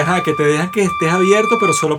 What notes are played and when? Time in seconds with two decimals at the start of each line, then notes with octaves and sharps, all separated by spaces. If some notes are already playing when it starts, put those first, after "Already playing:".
Already playing: D6
0.86 D6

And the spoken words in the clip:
ajá, que te dejan que estés abierto, pero solo